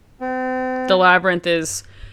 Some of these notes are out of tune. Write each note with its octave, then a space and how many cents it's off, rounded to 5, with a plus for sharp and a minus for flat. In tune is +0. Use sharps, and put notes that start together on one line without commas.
C4 -35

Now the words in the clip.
the labyrinth is